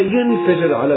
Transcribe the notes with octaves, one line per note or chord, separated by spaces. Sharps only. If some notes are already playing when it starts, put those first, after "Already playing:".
G#5
F4
A#4
F5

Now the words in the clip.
ينفجر على